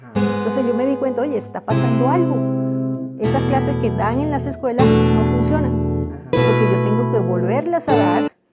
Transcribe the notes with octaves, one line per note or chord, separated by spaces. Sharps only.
G#2 G#3 B3
C3 G#3 C4 E4
E2 B2 A3 E4
E2 B2 A3 D4
B2 A3 E4 B4
A2 G#3 D4 A4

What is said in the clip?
Entonces yo me di cuenta, oye, está pasando algo esas clases que dan en las escuelas no funcionan, porque yo tengo que volverlas a dar